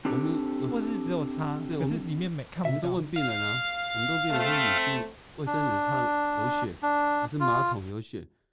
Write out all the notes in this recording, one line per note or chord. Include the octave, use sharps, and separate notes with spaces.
C4 D4 G4 A4
E5
F5
A3 C4
D4
D4
F4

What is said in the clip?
我们有，或是只有擦，对，可是里面没看不到。我们都问病人啊，我们都问病人是你是卫生纸上有血，还是马桶有血？